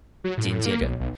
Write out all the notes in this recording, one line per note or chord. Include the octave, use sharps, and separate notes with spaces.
F#3
A2
A#3
B1
B1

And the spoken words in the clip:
紧接着，